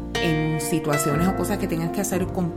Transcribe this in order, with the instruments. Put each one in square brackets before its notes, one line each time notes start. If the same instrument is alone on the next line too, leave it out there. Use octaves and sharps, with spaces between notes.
[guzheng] A#3
E5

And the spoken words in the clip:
en situaciones o cosas que tengas que hacer con